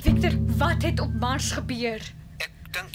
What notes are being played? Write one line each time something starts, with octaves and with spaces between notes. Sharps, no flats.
D#2 A2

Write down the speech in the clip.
Victor. Wat het op Mars gebeur? Ek dink